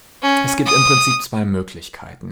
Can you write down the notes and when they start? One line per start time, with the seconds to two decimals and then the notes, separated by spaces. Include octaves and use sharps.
0.22 C#4
0.66 D#6